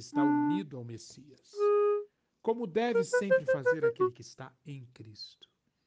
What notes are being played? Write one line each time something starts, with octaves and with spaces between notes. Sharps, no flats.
D4
G#4
A#4
B4
C5
C5
B4
A#4
F#4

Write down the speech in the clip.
está unido ao Messias como deve sempre fazer aquele que está em Cristo.